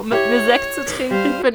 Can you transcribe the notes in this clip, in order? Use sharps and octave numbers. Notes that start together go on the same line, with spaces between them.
E4 G4 C#5
G3 C5 F5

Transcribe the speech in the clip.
um mit mir Sekt zu trinken. Ich bin